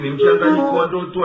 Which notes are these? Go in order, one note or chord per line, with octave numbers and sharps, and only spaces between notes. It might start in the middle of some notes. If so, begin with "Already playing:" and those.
G#4
D#4
C#4
B4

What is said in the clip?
ni mchanganyiko wa ndoto